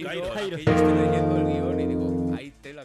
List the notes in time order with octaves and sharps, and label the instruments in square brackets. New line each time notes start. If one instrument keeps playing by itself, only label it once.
[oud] F2 D#3 A#3